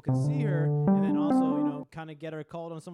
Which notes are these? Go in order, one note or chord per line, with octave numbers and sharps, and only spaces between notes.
C3
D3
G3
D4
C4
D4